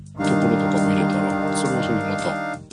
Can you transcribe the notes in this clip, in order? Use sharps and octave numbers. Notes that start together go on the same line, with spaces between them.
G2 D#3 G3 D4 D#4 F5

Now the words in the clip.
ところとか見れたら、それはそれでまた